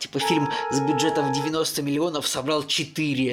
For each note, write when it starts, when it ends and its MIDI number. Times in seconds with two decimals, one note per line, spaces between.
0.21 1.48 69
0.21 1.48 70
0.21 1.48 80